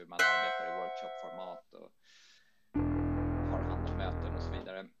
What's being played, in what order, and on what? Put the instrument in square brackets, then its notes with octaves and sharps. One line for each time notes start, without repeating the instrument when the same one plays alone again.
[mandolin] C5 E5 F#5
[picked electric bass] E1 D4